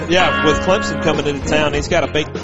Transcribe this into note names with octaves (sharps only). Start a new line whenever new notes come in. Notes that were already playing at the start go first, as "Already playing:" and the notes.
G#3 C#4 C#5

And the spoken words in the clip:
yeah. With Clemson coming into town, he's got a big